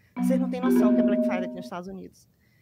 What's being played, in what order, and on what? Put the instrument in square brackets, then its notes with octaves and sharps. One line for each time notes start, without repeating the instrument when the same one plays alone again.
[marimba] F#3 B3
[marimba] B3 G4 [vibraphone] F4
[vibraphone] A#3 D#5 [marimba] B3 F#4 G#4